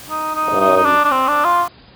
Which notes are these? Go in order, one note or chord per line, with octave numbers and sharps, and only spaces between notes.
D#4
D#4
D#4
D#4
D4
D4
C4
D4
F4